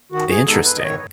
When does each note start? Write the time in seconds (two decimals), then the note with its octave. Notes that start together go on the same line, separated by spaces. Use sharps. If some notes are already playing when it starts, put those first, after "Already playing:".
0.12 D#3 F#4
0.30 G#4
0.47 G#3 B3 D#4 A4
0.64 B4
0.78 D#5
0.82 D#3 C#5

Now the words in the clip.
Interesting.